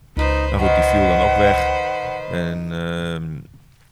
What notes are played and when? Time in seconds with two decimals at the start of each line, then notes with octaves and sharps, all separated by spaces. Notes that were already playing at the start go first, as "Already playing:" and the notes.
0.17 C#2 D#4 B4 C5
0.59 D#3 B4 C5 F#5